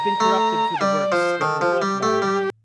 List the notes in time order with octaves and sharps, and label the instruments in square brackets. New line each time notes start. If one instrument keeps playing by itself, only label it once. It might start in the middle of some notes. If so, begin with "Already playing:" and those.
Already playing: [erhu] A#5
[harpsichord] A3
[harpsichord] G3 [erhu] D5
[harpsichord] F3 [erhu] C5
[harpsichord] D#3 [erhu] A4
[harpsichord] F3
[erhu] G4
[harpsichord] G3
[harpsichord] A3 [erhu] G4
[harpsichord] G3